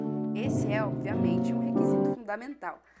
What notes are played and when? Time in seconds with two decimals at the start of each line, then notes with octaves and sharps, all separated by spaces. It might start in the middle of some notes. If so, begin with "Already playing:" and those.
Already playing: D3 A3 D4 F#4
0.44 D2 C3 D#3
1.10 C3 F#3 A#3
1.75 D3 G3 C4 G4